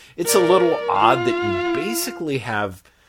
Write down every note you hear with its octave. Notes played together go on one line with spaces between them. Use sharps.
A#4 D5
F4 F5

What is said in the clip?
it's a little odd that you basically have